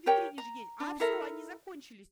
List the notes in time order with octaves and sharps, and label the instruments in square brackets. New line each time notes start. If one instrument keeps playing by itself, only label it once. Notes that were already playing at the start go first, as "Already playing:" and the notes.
[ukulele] G4 A#4 C#5 G5
A#5
D4
E4 A4 A#4 E5